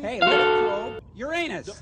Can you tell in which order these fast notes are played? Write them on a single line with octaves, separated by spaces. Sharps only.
F5 F#4 A4